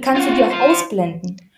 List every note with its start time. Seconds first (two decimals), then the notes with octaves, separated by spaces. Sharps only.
0.16 F4 F#4
0.51 C5 F5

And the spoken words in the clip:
kannst du die auch ausblenden.